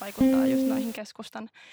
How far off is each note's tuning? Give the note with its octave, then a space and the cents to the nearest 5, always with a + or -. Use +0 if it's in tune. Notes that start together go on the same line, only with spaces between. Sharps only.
C4 +15